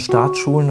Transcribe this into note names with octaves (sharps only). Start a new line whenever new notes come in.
F#4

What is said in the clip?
Staatsschulen